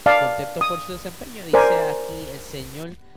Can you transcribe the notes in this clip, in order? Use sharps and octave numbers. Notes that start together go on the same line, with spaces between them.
D5 F5 A5
D#6
A#4 C5 D5 G#5